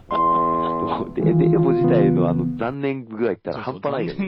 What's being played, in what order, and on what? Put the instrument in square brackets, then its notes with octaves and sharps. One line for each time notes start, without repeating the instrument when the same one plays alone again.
[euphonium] E2 [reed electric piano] C6
[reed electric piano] D#3 E3 G#3 [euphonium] F4
[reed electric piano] C#3 E3 B3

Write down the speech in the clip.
で、デーボ自体のあの残念具合ったら半端ないよ残念ね。